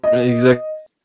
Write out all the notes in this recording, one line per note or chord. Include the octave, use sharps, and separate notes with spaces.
D#5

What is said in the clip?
Exact.